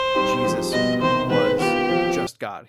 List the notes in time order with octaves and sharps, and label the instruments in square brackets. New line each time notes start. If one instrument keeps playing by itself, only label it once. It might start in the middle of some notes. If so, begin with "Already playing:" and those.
Already playing: [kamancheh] C5
[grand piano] G3 C4 D#4 G4
F3 G#3 C4 D#4 G4
[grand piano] B2 G3 B3 [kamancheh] D#5
[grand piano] C3 D#3 B3 D#4 [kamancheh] C5
[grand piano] D#3 G#3 C4 [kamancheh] B4
[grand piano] D#3 B3 F4 [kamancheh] G4
[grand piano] F3 C4 F4